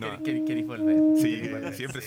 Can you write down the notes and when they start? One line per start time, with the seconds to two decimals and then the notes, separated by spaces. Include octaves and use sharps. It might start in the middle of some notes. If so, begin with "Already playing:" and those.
0.19 D#4
0.78 D#4
1.42 C#4